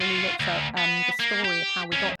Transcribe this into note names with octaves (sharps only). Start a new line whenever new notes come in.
F4 F#4
D2
B3
A#3
G4
F2 C#4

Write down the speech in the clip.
really looked at um, the story of how we got